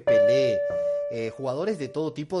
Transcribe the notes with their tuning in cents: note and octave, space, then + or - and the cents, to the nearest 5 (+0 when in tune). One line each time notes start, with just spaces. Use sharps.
D5 -30
D5 -25